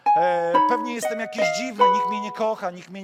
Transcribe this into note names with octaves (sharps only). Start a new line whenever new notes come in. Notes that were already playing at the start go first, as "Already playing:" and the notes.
G#5
D#4 C#5 B5
D#5 F#5
D#5 F5
G#4 B4 F#5 B5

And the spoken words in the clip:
E, pewnie jestem jakiś dziwny, nikt mnie nie kocha, nikt mnie